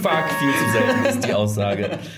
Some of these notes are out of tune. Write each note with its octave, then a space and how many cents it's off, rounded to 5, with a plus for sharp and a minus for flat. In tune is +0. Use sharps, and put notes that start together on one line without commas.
C#5 +0 A#5 +0